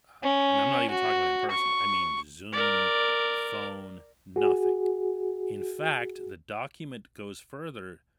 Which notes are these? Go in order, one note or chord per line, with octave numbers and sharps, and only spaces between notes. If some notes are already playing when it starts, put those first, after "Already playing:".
C#4
F#4
C#6
A#4 D5
F#4 G#4